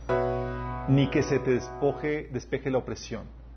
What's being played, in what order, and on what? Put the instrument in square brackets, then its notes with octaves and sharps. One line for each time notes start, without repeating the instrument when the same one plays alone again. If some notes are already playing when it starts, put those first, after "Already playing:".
[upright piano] B2 F#4 B4 C#5 E5